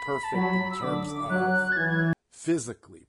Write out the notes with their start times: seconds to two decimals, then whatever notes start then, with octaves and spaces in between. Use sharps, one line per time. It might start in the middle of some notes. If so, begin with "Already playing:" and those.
Already playing: B5
0.24 A5
0.34 F#3 B5
0.71 E6
0.82 D3 D6
1.29 F#3 F#6
1.72 A6
1.77 E3 G#6
1.89 G#6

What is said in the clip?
perfect in terms of physically